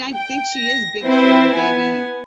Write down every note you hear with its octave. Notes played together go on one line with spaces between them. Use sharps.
G5
A#6
C4 E4 B4 C5
B3 G#5